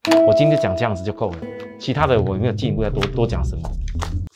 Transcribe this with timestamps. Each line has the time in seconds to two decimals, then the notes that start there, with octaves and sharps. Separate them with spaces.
0.07 E4
1.42 B3
2.00 E2
2.16 B2
2.35 G#2
2.62 D3
2.76 D1
2.93 C3
3.14 B2
3.32 C2
3.46 A1
3.67 D1
3.95 E2
4.12 G2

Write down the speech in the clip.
我今天讲这样子就够了，其他的我没有进一步再多多讲什么。